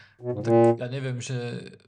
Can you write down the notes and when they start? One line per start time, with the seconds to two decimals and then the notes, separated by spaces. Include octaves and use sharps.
0.21 B2
0.32 G#2
0.43 A#2